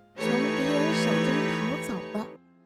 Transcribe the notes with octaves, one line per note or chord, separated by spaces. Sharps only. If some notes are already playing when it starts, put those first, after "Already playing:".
E3 A3 D#4 G4 B4 C#5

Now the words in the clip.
从敌人手中逃走了，